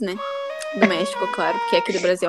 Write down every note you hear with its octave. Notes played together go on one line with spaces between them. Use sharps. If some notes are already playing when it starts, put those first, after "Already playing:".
C#5
D#5
C#5
B4
A#4